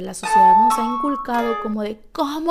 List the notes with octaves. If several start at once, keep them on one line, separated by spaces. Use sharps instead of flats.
A4 A5 D#6
C#6 E6
G#4 D5